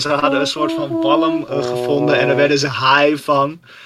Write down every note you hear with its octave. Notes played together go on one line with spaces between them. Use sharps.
C#4
E4
E4
B2
B2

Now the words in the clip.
Ze hadden een soort van walm gevonden en daar werden ze high van.